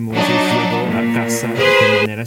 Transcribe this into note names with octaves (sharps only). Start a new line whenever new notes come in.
F#3 D4 D#4
A#2
G#4 B4 C5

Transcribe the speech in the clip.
Moisés llegó a casa de manera